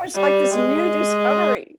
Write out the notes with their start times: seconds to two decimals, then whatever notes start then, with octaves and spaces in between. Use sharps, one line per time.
0.15 G3
0.54 G#3